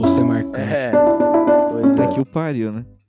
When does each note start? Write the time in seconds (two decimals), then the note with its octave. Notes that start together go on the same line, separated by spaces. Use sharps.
0.03 C#4 E4
0.93 D4
1.06 E4
1.20 D4
1.34 E4
1.47 D4
1.83 C#4
1.98 D4